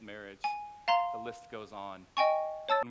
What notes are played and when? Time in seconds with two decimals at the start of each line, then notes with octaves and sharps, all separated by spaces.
0.44 G#5
0.88 F5 A#5 C6
2.17 D#5 G5 G#5 C#6
2.69 C#5 A5 E6 A6